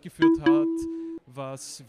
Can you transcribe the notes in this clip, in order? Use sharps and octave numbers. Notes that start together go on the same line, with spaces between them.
E4
E4